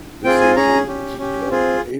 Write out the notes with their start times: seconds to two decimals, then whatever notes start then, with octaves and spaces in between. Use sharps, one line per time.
0.24 C4 F4 G#4 G5
0.40 G#5
0.56 C#4 G#4 A#5
0.87 C#4 G4
1.18 C#4 G4
1.50 C4 F4 G#4